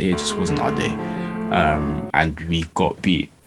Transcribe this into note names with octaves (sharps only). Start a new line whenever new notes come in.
D2
G#3
D3
D2
A2
F3
F3
A3
F#3
A1